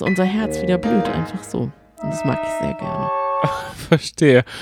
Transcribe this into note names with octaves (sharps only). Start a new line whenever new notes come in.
B6 D#7
F#4
D#2
E2 A#3 D#4
G#2
D#4 E5
G4 C#5 A5 C#6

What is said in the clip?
unser Herz wieder blüht. Einfach so. Und das mag ich sehr gerne. Verstehe.